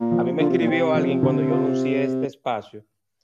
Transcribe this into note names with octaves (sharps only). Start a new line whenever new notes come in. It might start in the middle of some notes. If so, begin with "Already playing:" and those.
Already playing: A#2 A#3
F3
D3 F4
C3
A#2
C3 C4
F3
D3
F4